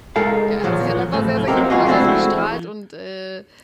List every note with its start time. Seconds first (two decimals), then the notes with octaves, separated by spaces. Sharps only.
0.16 C#2 G#3 D#4 A4 A#4 F5
0.64 A#2 C#3 F3 F#3
1.13 C2 A2 C#3 A3
1.47 F#3 A#3 C4 D#4 G4
1.70 G3 F4 F#4 G#4 D#5
1.86 G#3 A3 C4 D4 E4 F#4